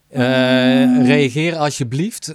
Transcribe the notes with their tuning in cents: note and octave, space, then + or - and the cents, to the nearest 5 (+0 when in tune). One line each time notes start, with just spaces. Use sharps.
B3 +25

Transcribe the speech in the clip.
Eh, reageer alsjeblieft.